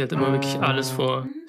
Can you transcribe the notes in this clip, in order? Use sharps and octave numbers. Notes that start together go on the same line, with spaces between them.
C#3
C3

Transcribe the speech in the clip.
halt immer wirklich alles vor. Mhm.